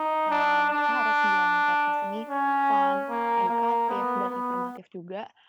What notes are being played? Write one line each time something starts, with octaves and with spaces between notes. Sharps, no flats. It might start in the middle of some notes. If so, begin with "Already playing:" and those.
Already playing: D#4
D4
D4
C#4
A#3
A#3
B3
B3